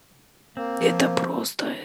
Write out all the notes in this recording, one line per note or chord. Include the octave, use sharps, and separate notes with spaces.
A#3 C4
F3